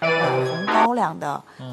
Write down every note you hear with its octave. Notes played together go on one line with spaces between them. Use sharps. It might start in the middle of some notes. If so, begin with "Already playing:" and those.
E3 D5 D#7
C3
G#6
A3 C4 D#4 F#4 G4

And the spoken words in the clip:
呃，红高粱的，嗯。